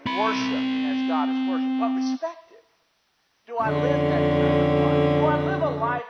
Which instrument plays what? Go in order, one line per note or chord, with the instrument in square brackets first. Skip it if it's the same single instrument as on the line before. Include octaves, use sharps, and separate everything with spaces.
[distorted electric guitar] C4 B5
[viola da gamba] F2 D3 C#4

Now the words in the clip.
worshiped as God is worshiped, but respected. Do I live that kind of life? Do I live a life